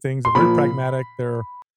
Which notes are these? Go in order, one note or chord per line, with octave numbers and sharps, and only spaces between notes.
C6
A#2 F3 B5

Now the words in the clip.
things. They're very pragmatic. They're,